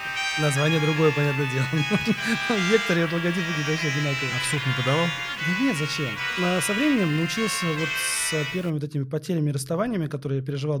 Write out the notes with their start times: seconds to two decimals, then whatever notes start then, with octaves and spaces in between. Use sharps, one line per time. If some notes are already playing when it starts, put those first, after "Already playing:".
Already playing: C4 D#4 G4
0.16 G5
0.56 A#3 C#4 F4 G#5
0.96 A5
1.37 B3 D#4 F#4
1.76 G#5
2.16 G#3 B3 E4 G4 G5
2.56 F5
2.96 A#3 C#4 E4 G4
3.36 D#5
3.76 G#3 C4 E4
4.16 B4
4.56 A#3 C#4 F4
5.36 G#3 C#4 F#4 B4
5.76 A#4
6.16 A#3 D#4 F#4 B4
6.56 B4
6.96 C4 F4 C5
7.36 C#5
7.76 A3 D4 F#4 C5
8.16 B4